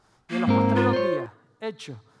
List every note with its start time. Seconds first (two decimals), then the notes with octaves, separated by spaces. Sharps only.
0.30 A#3
0.47 G#2 C4 A#4
0.75 F4
0.93 C5 C#5